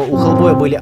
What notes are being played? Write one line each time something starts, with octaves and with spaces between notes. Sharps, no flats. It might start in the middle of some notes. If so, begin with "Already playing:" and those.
F#2 A2 F3 C4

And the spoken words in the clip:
у Хеллбоя были